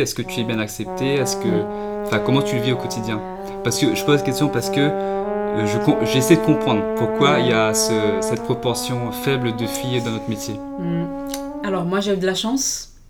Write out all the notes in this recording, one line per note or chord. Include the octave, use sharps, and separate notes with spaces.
F#3
F#3
G3
G#3
G#3
F#3
G3
G3
G#3
A3
A#3
B3
C#4
D4